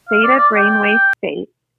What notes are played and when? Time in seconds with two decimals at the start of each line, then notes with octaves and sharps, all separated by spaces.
0.09 F5
0.23 D5
0.37 D5
0.57 G5